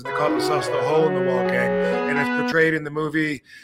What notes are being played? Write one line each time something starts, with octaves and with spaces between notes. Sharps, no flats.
C#3 B4
D#4
F#4
B2 C#5
C#3 B4
D#3
D#4
F#3 F#4
F#4
G#4
B4
B3 G#4
B4